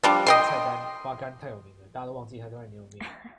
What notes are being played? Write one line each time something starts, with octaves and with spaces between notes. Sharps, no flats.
F3 G3 D4
D#5 G5 C6